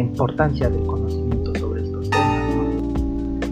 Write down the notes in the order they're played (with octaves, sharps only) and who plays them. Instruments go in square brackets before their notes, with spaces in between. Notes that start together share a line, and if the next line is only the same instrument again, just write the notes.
[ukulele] D4 G4 [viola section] A4 [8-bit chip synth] A5 A#5 D#6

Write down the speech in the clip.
importancia del conocimiento sobre estos temas.